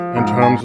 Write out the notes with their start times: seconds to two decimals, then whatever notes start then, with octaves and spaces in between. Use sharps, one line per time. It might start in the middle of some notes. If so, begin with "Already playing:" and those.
Already playing: F3
0.16 G#2
0.42 G#5